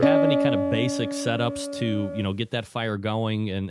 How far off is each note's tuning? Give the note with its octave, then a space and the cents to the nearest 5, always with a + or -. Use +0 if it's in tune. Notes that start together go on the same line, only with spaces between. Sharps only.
C#4 +35 D#5 -35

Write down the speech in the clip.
you have any kind of basic setups to you know get that fire going and,